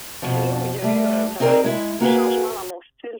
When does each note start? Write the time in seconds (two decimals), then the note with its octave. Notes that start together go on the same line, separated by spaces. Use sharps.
0.22 F2 B2 F3
0.82 G3 A3
1.40 C4 D#4 G#4 A#4 D5
1.64 G#3 E4
2.00 A#3 F#4 G#4 B4